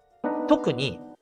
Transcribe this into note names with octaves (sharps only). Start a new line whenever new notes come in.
B3 D4 D#4 B4 F#5 A#5